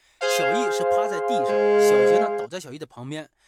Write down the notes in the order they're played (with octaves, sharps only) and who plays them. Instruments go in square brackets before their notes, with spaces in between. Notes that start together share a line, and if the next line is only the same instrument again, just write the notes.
[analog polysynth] G#4 C5 F5
[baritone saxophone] G#3